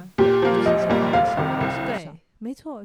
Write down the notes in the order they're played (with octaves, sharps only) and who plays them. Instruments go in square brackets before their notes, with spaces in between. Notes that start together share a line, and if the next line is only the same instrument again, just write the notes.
[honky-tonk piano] A#2 [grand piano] G4
[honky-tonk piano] F3 A#3 F4
[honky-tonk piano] A#1 [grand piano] D#5
[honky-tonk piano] A#2 G3 A#3
[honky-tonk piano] F1 [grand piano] F5
[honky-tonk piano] F2 C3 D#3
C2